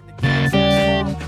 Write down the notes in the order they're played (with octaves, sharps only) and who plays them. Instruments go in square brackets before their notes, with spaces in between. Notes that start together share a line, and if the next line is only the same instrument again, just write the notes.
[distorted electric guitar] C#3 A#3 [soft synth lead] A6
[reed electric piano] C#3 G3 C#4 [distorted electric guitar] G4 [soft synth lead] D5